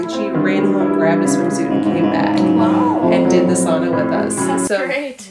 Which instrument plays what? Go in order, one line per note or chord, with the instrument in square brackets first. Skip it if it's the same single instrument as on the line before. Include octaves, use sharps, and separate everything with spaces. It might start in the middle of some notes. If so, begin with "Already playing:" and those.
Already playing: [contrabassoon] A2 [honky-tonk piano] E4
[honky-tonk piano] C4
[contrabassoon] G2 [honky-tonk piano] D#3
[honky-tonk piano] G3
E4
E3
C#3
G#3
[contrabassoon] G#2 [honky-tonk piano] C#3
[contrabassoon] G#2
[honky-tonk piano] E3
[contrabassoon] G#2
[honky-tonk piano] C#3
[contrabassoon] G#2
[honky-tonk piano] F#3
A2
B3
[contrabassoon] F2 [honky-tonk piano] A2
[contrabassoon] F2 [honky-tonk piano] F#3
[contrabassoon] F2 [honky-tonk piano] A2
[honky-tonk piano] E3
A2
G#3
[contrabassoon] F#2 [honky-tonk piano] A2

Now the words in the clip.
And she ran home, grabbed a swimsuit, and came back. Wow. And did the sauna with us. That's so great.